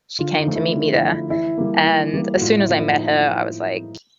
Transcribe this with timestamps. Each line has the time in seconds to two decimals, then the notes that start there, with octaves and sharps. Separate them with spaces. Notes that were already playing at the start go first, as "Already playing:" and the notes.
0.19 D3 F4
0.38 D#4
0.47 F3 A3
0.55 E4
0.74 D3
0.93 E4
1.02 F3 A3
1.11 E4
1.30 E3 E4
1.58 G3 A#3
1.85 E3
2.13 G3 A#3
2.35 F#4
2.41 A2 F4
2.60 E4
2.69 F3 A#3
2.78 E4
2.91 D#4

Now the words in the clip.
She came to meet me there and as soon as I met her, I was like,